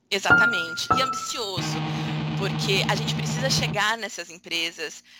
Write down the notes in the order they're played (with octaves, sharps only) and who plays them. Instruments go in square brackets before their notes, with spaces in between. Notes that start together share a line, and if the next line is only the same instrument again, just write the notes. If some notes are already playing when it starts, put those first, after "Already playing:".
[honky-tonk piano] F6
E6
[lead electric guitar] D2 D#3